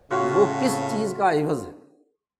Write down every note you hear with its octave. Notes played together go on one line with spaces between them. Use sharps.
A2 C#3 F4 F#4 C#5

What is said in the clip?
وہ کس چیز کا عوض ہے؟